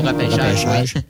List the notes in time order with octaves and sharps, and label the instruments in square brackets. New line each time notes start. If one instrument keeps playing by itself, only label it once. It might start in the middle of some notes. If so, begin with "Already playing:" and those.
[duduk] D#3 [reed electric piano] D4 F4 [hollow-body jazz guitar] D#4 G5
[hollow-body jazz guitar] E3 G5 [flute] F5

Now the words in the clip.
Au repêchage, oui.